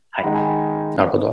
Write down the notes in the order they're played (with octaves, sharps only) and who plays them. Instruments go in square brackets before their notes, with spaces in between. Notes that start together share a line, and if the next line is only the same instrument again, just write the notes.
[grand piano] B5
D#3 G#3 D#4 F#5 A#5
G#5 B5